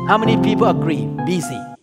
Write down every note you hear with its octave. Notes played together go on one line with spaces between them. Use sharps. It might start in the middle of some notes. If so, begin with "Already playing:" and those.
Already playing: C2 C3 F3 C6
A5
C2 C3 F3
D2 D3 A3
B2 B3 G#5
F5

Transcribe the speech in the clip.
How many people agree? Busy.